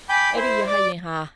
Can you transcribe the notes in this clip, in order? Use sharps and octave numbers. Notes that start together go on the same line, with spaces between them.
G5 G#5 B5 D6 G6
E4 C5
D5 D6